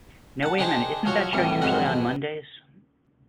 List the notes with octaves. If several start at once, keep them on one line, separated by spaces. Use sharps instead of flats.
F#5 A5
D4 D#4 G4 G#4 C5 D6
F3 F#3 F#4 C#5
C2 F2 A2 E3 G3
F2 G#2 F#3 C4 D#5 F#5
B2